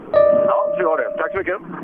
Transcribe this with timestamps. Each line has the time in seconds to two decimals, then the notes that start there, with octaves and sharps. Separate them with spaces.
0.14 D5 D#5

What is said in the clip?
Ja, så gör det. Tack så mycket.